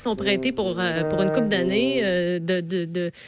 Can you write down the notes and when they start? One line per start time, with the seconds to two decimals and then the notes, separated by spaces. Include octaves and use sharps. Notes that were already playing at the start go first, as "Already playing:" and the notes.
0.17 C3
0.62 A#2
0.96 D#3
1.51 C3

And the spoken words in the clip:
sont prêtés pour euh, pour une couple d'années euh, de de- de-